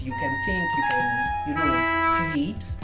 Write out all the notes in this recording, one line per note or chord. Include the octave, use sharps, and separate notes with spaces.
A#5
G#5
E4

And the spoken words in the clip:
You can think. You can, you know, create.